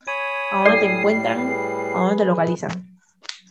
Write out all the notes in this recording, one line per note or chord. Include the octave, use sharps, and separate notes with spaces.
C#5 G#5 B5 D#6
A2 G3 A4 D5 C7
G#4 B4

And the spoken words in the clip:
a dónde te encuentran, a dónde te localizan.